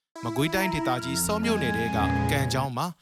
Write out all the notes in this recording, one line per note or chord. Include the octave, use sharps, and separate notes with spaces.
E4
A#5
F2 F6
G#3 G#5
E2 A#2 C#3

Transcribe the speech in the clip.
မကွေးတိုင်းဒေသကြီးစောမြို့နယ်တဲကကံချောင်းမှာ